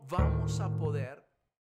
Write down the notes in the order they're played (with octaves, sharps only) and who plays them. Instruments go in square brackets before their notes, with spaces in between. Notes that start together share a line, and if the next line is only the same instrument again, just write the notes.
[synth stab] D2 [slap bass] A2 D#3